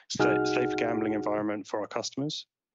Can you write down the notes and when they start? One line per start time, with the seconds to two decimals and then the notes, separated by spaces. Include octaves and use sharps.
0.19 C2 D#4 F#4 G#4 F#5 F6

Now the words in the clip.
safer gambling environment for our customers.